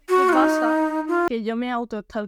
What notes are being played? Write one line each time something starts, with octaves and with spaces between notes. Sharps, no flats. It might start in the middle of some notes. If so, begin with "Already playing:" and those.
F#4
F4
D#4
F4